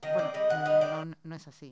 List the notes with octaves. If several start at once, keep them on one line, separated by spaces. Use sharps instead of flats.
D#3 D#5
C4 D5
G3 D#5
D#3 F#5
G3 D#5
D#3 D5